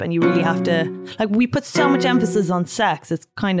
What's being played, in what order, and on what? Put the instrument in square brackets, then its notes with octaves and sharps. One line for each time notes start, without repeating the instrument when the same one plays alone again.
[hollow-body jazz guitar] B2 F#3 C#4 F4
F3 B3 F#4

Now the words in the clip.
and you really have to like we put so much emphasis on sex. It's kind